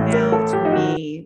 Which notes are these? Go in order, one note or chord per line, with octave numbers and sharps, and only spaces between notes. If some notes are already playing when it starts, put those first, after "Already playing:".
Already playing: A1 A2 A3
A#4
A4
G4
D#4
D#3 F#4